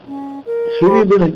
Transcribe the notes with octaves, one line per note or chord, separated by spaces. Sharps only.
C#4
A#4
G4 C5 B5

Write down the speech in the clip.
Шими бен